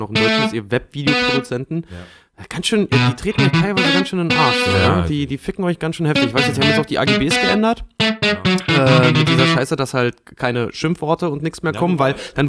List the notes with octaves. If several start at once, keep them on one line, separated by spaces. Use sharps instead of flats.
A3
B3
B2
C#3
E3
B3
C#4
B3
C#4
B3
A3
G#3
B3
A3
G#3
F#3
E3
C#3
D#3
D#3
D#3
E3
E3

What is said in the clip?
noch im Deutschen ist, ihr Webvideoproduzenten, ganz schön, die treten euch teilweise ganz schön in den Arsch. So, Ja. ne? die, die ficken euch ganz schön heftig. Ich weiß jetzt, die haben jetzt auch die AGBs geändert. Ja. Äh, mit dieser Scheiße, dass halt keine Schimpfworte und nichts mehr Ja, kommen, weil dann